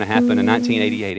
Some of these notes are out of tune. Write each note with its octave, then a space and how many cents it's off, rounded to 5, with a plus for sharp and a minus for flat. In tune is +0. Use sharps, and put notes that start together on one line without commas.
B3 -30